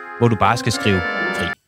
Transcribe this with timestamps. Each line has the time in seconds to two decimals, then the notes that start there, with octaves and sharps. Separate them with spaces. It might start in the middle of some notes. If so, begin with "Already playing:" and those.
Already playing: C4 F4 G#4
0.43 B3
0.54 C4
0.63 C#4
0.74 C#4 E4 A4 D5 F5
0.84 B3
0.94 A#3
1.05 G#3
1.15 G3
1.20 F3
1.25 F#3
1.35 G3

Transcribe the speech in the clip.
hvor du bare skal skrive fri.